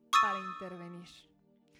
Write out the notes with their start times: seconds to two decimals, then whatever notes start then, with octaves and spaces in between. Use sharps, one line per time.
0.13 C#6 D#6 E6 A6 D#7